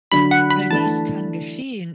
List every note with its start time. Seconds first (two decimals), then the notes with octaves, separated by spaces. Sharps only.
0.12 D3 F#3 D4 F#4 B5
0.31 F#5
0.50 B5
0.70 E3 A3 D4 A5